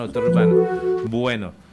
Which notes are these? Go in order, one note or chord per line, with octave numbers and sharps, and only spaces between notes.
B4
F3
A4
F#4